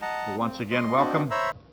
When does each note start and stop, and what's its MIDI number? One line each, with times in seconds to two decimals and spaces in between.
0.02 0.36 75
0.02 0.36 78
0.02 0.36 81
0.02 0.36 82
0.39 0.59 60
0.71 0.96 75
0.71 0.96 84
0.97 1.21 60
0.97 1.21 62
0.97 1.21 66
0.97 1.21 74
0.97 1.21 75
1.31 1.50 72
1.31 1.50 73
1.31 1.50 76
1.31 1.50 82
1.31 1.50 83
1.31 1.50 88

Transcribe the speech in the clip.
But once again, welcome.